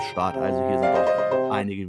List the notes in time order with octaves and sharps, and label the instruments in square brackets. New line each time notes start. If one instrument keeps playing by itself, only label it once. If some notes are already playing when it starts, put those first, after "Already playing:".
Already playing: [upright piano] G5 A#5
[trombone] C3
[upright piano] D5 F5
C5 D#5
C5 D#5
C5 D#5
[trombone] C3 [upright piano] C5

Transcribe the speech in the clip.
Start. Also hier sind doch einige